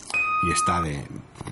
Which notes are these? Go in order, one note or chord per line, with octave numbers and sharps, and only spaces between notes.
D#6 D#7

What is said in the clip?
y está de